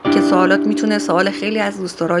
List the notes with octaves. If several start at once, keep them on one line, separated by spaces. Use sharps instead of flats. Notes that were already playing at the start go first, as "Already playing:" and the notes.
D4 E4 G4 D5